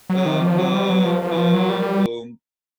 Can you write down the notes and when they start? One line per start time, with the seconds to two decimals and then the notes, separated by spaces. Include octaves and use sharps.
0.10 F#3
0.26 D#3
0.41 F3
0.58 F#3
0.74 G3
0.90 F#3
1.05 F3
1.22 F3
1.32 E3
1.38 F3
1.54 F#3
1.69 G3